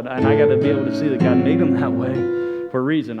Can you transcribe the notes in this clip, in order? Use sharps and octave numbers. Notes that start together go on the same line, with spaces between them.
A2 E4 A4
A2 C#4 D#4
G#2 F#3 C4 F4
F4 B4